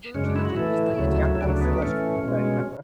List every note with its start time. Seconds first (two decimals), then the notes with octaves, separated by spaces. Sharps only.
0.14 F#2 C#3 G#3 C#4
0.25 D4
0.36 E4
0.45 F#4
0.56 A2 E3 A3 E4
0.98 D2 C#3 F#3 A3
1.35 E4
1.41 D2 C#3 F#3 A3 D4
1.61 B3
1.73 D4
1.82 A2 E3 A3 C#4
2.24 B2 G#3